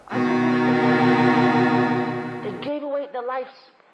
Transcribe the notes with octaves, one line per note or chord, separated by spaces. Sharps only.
B2 D#3 F#4